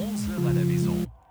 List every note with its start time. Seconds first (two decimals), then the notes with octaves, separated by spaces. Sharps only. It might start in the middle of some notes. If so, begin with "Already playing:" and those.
Already playing: G#3
0.37 C#3 F3 F4
0.82 G#3